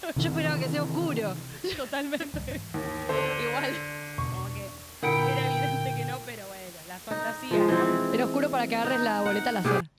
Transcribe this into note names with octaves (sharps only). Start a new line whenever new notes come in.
C3 D#3 E3
C2 G#2 E3
D#2
D3 A4 C5
E2 B2 C#6
A#2 D3 E4 A#4 F#5 G5 A#5 D7
D#4
F3 G#3
E3 C4
D#4
F#5
C3 G4 G#4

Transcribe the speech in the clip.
Yo esperaba que sea oscuro. Totalmente. Igual, como que era evidente que no, pero bueno, las fantasías, ¿no? Era oscuro para que agarres la boleta al azar.